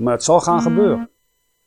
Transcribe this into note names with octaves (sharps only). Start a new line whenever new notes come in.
A#3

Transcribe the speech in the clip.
Maar het zal gaan gebeuren.